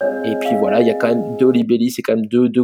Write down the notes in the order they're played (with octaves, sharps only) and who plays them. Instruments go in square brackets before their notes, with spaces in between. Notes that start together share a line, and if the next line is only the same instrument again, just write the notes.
[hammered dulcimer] G#3 C4 F4 [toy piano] C#5
[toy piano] F5
D#5